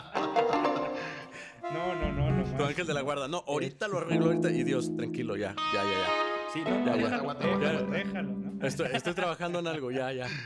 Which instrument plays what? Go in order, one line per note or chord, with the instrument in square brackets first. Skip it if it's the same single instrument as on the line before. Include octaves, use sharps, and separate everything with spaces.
[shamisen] D#3 G3 A#3
B3 A#4 F5
D4 F4 F#4
C4 D5
[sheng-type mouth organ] F4 E5 F5
[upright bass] G3 A3
D2 C3
[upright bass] F3 F#3 [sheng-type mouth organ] F#4 G#4
[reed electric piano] E3 A3 D#4 F4
[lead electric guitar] D#4
[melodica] F4 G#4 D#5
[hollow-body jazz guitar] B3 A4 E5
C#2 G3 B4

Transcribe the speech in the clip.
no. no, no, no, no. Tu ángel de la guarda. No, ahorita lo arreglo ahorita. Y Dios, tranquilo, ya, ya, ya, ya. Sí, no, no, ya, déjalo, aguanta, déjalo, aguanta, déjalo, ¿no? Estoy, estoy, trabajando en algo, ya, ya,